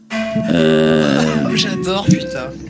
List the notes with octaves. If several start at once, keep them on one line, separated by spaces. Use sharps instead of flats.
A3
G4
A3
F#4
C5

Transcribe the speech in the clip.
Euh, Oh, J'adore, putain.